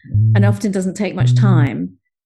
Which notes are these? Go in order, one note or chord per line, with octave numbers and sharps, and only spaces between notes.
G#2
A2
B2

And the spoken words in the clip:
and often doesn't take much time